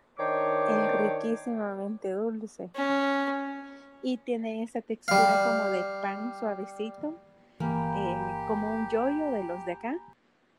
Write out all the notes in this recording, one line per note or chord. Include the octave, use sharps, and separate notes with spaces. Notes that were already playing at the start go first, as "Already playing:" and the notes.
D#3 D4 C5 C#5 D6
C#4
G3 F5
G1 E3 A#3 G4 G#5 A#5 B5